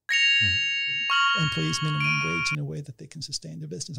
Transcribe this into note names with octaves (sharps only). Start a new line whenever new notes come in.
G#6 A#6 C#7 F7
C#6 F6 F#7
D7 D#7